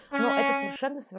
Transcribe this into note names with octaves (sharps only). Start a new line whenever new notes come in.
C#4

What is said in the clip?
но это совершенно